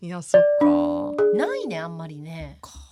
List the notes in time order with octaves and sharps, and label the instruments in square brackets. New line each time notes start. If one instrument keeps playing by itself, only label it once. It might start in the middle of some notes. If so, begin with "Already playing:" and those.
[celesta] D5
[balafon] D4
G#4